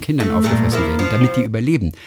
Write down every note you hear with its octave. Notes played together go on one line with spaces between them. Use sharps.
A3
G2 A#2 A3
F3 A#3 E4
F3